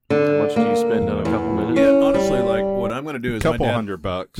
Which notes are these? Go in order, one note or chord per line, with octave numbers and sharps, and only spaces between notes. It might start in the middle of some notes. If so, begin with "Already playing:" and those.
D3
A#3
E2
C#4
G3